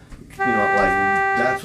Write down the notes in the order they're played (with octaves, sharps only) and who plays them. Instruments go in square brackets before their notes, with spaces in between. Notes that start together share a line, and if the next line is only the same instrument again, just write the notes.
[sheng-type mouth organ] G4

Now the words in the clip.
You know, like that's